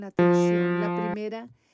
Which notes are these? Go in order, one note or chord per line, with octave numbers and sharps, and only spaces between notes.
F3